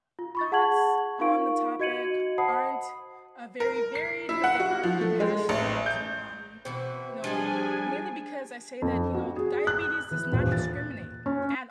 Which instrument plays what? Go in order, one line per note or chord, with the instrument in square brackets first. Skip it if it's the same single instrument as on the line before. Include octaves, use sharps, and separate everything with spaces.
[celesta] F4
B5 C#6 A6
G#4 F#5 A5 C#6 G#6 F#7
D#4 F4 A#4 F5 C#6 D7
F#4 D#5 G#6 C#7 D#7 F#7
C5 F#5 A5 B5 D#6 C7
[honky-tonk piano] A#4
C7
E4
F#5
F#4
F3
A3
G#3
A1
G6
[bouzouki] B2 E3 F#4 [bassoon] C4
[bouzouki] F3 A3 G#4 [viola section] G3 G#5 [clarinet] D4
[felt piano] F2
F#4
G#4
F#6
E3
D#1
A6
C#4